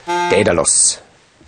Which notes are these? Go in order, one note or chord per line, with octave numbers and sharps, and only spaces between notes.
F3